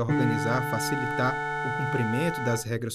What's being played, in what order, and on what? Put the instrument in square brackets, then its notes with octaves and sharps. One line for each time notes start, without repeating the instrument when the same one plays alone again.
[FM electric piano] D3 [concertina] A4 F#5